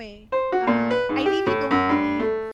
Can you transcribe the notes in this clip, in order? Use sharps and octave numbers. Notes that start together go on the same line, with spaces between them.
C5
F#4
A#2
B4
G#2
G4
A2
F#2
G2
A3